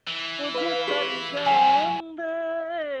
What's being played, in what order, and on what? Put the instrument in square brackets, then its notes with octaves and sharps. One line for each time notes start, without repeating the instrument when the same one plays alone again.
[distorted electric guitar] E3
[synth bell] B4 F5
[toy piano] G4 [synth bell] B6
[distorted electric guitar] G2 F#3 [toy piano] F#5 G#5